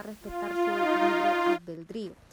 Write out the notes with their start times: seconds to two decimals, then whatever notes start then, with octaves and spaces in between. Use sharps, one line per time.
0.21 F4
0.62 D#4
1.05 F4